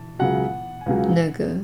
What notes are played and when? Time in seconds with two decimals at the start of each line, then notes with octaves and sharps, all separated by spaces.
0.19 C#2 C#3 F#3 F#5
0.86 C#2 C#3 F#3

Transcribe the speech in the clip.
那个